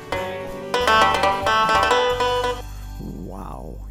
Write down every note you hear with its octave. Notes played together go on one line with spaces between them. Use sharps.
F#3
B3
A3
G3
F#3
G3
A3
A3
G3
A3
B3
B3
B3